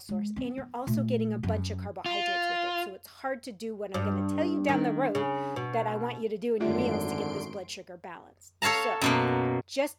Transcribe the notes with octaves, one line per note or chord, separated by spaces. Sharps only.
G#3
C4 C#4
B3
A#2 A3
F#2 F#3
F4
G2
D#3
C#3
B2
G#1 F#2 D3 A3 F4 E5 C6 D7
A4 C#5 F5 A5 A#5
F#2 B2 A#3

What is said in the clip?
source, and you're also getting a bunch of carbohydrates with it. So it's hard to do what I'm going to tell you down the road that I want you to do in your meals to get this blood sugar balanced. So, just